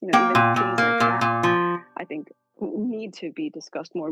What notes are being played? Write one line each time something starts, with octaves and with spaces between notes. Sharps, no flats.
A#3 G5
A#2
A#2
A#3
A#2
A#2
F3